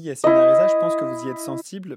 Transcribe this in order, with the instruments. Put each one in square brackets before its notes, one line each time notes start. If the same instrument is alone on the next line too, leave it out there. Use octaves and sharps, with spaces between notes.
[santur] E4 D#5